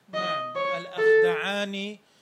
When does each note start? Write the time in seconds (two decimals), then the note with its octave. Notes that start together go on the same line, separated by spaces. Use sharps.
0.14 D#5
0.55 C#5
0.98 A4